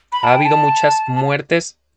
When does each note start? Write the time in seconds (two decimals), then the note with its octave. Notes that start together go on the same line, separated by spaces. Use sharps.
0.12 B5
0.23 A5
0.34 G5
0.45 A5
1.16 A5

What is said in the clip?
ha habido muchas muertes